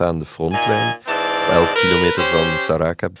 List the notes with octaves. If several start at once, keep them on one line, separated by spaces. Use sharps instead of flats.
A#2 D#4 G#5
G#2 E3 C4 D5 A5
A#4 B4
C#4 G4 C5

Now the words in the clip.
aan de frontlijn, op 11 kilometer van Saraka.